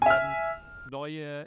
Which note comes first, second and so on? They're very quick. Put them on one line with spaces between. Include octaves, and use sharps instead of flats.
G#5 E5 F6